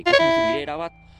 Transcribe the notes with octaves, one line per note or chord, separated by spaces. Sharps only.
F4
C#5
E4